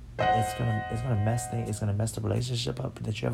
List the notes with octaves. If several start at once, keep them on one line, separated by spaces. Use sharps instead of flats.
C5 D#5 F#5